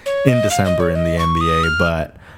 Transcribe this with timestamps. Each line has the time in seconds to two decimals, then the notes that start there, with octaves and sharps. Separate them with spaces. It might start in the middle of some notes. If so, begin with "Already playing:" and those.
0.06 C#5
0.28 D#5
0.51 F5
0.65 D#5
0.80 C#5
0.95 D#5
1.19 C#6
1.41 D#6
1.64 F6